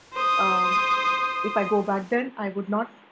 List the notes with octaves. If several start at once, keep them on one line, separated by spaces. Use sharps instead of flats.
C5 D#6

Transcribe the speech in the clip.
Um, if I go back then, I would not,